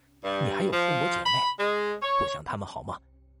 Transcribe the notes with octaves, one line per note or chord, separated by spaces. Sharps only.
G2
F3
B5
G#3
C#5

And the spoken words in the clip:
你还有父母姐妹，不想他们好吗？